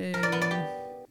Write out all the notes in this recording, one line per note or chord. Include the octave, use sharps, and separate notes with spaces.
A#4
D5
B3
D5
G4